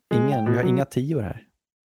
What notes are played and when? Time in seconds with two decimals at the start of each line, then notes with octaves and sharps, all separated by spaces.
0.11 G#3
0.32 G5
0.46 B2
0.63 F#3